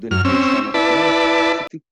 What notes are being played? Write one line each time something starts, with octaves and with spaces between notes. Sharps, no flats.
F#2 F6
C4 C#4 E6
E4 B4 D5 A5